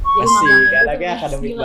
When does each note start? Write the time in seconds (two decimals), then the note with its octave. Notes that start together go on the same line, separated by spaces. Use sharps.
0.05 C#6
0.26 C6
0.46 G#6